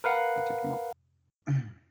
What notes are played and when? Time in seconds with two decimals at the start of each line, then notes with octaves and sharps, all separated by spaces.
0.04 A#4 B4 F5 F#5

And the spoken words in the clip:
det tycker man.